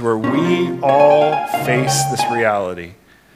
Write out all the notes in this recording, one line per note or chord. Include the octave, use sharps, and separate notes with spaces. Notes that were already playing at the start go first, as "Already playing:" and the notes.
C2 C3 F3 C#4
D#4
F4
C#5
G#5
G5
F5
G#5
C#2 C3 D#3 F5
D#5
C#5
G5
G#5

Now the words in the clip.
where we all face this reality